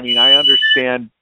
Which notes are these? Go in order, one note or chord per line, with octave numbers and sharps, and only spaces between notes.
F#7
A6